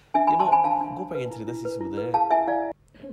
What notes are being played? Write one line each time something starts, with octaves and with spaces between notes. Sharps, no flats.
D4 E5 G#5
D4 G#5 B5
A5 C6
C5 G#5 B5
D4 F5 A5
D4
D4
B4
E4
E4
B4
E4
B4
G#4 F5 A5
E4 E5 G#5
E4 D5 F5